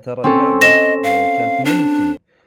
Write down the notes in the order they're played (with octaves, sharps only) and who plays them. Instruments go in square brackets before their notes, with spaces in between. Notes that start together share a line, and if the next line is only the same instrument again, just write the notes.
[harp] C4 C#4 A4
[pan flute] D#5 [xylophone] A#6 E7
[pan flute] F5
D4